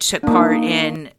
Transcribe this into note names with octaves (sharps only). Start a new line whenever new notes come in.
A#3 D4 D#4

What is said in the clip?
took part in